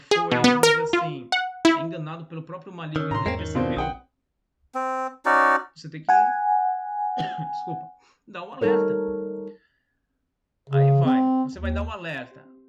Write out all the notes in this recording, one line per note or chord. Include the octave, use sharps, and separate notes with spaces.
G#4
B2
B3
A#4
F4
F#5
E4
D#3 C#4 E6
A2 C3 A#5 C6
E2 G#2 G#3 A#3 C4
D#3
B2 C4 D4 F4
B1 F#5 G5 D#6
C4
C#4 D#4 F#4 D5
F#5 G#5
G3 D#4 A4 A#4 C#5
C#3
C4
D#2